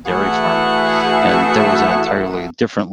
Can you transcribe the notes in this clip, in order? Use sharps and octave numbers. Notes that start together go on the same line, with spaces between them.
E3 A3 F#4 G#4 E5 F#5